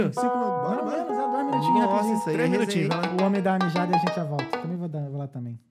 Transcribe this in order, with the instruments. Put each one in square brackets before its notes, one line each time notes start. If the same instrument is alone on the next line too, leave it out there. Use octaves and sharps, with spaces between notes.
[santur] B3
G#4
A#5
[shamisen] F3
E3
G#3
A#3
G4
D4
G#5
D#5
E4
B3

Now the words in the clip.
minutinhos? Cinco, Bora, não, bora. menos, já dois minutinhos Nossa, rapidinho. isso aí Três é minutinhos, vai lá. O homem dá uma mijada e a gente já volta. Também vou, dar, vou lá também.